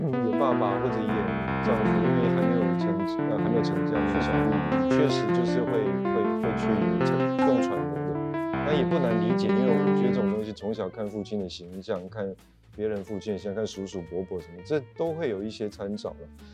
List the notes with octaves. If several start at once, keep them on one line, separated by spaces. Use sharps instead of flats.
B3
E4
B2
B3
A3
C2
C2
C2
A3
F3
C3
F3
C4
F3
E4
E4
D3
F3
D3
D3
D2
D2
D3
D2
C4
C3
F4
F3
D4
C3
G3
F4
A3
C2
A3
F3
C3
C4
C4
F4
D3
D3
E4
E4
C2
F3
F3
F3
G3
G3
D3
G3